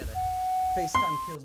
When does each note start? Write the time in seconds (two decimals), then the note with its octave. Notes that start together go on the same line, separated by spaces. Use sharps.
0.14 F#5
0.95 C6